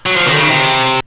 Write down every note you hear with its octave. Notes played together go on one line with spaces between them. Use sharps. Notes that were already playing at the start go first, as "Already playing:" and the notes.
F#3
F3
D#3
C#3
C3